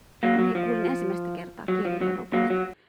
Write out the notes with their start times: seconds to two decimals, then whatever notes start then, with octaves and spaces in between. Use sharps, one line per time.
0.23 F#3 A#3
0.39 F#3
0.55 F3
1.68 F#3
1.85 F3
2.01 F#3
2.33 F#3 A#3
2.50 F#3